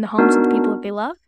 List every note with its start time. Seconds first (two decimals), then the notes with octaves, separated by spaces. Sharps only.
0.18 B3 D4 D#4 F#4 A#4